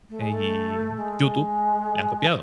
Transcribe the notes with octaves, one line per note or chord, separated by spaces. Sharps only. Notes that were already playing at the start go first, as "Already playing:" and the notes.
A3
G#3
A3
G#3